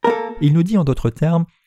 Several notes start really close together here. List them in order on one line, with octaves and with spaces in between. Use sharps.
A#4 A#3 A4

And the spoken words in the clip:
Il nous dit en d'autres termes